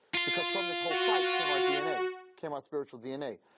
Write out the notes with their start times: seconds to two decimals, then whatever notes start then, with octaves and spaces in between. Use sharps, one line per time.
0.14 F4 C6
0.90 F#4